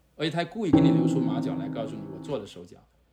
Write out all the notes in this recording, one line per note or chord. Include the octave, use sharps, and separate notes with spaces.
C3 D#3 E3 C4 C#4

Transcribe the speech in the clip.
而且他故意给你留出马脚来，告诉你我做了手脚。